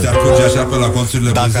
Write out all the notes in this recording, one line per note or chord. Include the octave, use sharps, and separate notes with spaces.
B2 C4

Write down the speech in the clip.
Ți-ar curge așa pe la colțurile Dacă buzei?